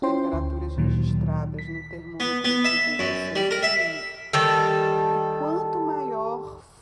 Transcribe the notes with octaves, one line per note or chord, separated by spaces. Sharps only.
C#4 E4 F4 C5 G5 C6
D2
D2 A#2 D#3 F#3
B6
B3
B3
E5
F#2
G3
A#4
E5
D#3 G3 A4